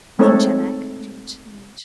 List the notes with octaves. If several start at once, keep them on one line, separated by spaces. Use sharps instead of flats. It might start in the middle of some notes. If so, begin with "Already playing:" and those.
G#3 A3 C4 D#4 A4 C#5